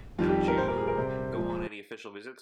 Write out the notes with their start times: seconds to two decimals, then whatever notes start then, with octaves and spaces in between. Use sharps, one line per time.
0.19 F2 D#3 G3 F4
0.29 G4
0.48 A#4
0.58 A#2 G3 C5
0.68 A#4
0.78 G#4
0.87 A#4
0.97 C3 G3 C5
1.36 A#2 F3 G#3